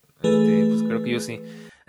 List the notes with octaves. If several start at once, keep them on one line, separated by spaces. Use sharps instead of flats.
E3 A3 G#4 B4